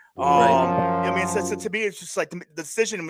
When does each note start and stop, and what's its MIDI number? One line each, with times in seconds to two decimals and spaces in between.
0.18 1.67 42
0.18 1.67 53